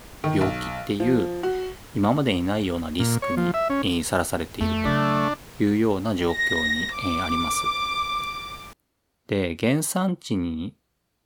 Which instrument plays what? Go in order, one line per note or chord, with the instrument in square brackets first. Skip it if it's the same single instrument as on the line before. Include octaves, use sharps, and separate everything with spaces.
[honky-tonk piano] D#3
B1
F3
F#4
[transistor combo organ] A#2
C#5
F3
E5
C#4
[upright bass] F2 [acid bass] A3
[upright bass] C#3 F#3 [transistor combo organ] D4
[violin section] A#6
D6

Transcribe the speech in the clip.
病気っていう今までにないようなリスクにさらされているというような状況にあります。で、原産地に